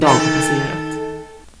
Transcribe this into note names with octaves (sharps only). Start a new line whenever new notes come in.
D#3 A4